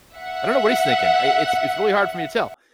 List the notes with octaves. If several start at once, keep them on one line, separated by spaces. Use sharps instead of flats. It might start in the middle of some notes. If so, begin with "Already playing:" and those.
E5 F#5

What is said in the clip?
I don't know what he's thinking. I, it's it's really hard for me to tell.